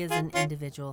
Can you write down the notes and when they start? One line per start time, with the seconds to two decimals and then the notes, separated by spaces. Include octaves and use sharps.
0.10 F4 G#4
0.35 C#4 F4